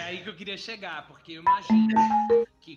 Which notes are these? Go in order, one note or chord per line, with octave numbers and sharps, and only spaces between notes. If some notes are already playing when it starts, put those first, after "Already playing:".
B5
A3
A5
G#5
A#4